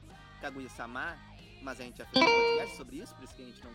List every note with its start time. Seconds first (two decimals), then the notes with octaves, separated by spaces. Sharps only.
2.16 C4
2.21 E4
2.27 A#4